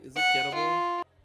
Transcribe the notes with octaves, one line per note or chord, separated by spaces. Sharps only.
F#5
F4